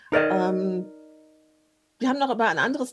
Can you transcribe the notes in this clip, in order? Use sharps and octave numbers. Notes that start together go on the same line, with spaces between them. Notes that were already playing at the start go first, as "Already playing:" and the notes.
D#4 A#4 D5 D#5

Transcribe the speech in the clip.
Ähm, wir haben noch über ein anderes